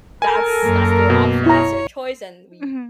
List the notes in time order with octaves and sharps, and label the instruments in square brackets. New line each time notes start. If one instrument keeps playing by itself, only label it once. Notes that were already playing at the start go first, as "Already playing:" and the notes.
[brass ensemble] A4 A#4 [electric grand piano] G#5
[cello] F#2 A#3
[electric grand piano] B2
[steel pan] E4 A#5 [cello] C#5